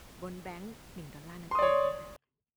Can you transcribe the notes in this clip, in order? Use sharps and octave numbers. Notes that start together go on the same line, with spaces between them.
C#5 D5 C6 D#6